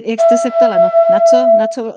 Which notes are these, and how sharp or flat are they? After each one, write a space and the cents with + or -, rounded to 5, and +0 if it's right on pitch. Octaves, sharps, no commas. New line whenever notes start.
E5 +30